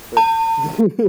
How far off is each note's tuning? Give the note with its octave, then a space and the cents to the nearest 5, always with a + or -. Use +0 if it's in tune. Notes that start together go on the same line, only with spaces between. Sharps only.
A5 +45